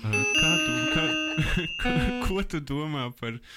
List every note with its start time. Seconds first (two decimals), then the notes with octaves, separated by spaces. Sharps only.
0.13 G#4 E7
0.35 D#4 F7
1.85 B3